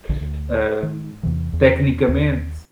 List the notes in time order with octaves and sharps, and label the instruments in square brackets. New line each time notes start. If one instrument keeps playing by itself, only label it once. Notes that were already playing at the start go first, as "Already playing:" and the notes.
[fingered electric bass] A#1 D3
D2
D#3
E2 C3 E3
E2
D#2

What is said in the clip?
hum, tecnicamente